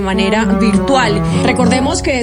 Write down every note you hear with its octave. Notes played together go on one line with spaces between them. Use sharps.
A3
G3
F#3
E3
F#2
F#2